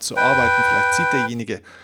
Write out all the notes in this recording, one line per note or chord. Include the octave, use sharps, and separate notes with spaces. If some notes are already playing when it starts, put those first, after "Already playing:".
B4 G5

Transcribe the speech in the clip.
zu arbeiten, vielleicht sieht derjenige